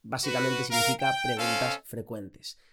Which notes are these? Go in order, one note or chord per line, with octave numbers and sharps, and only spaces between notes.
F#4 B4
A#4 F5
G5
C4 C#4 A4 F5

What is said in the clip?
Básicamente significa preguntas frecuentes.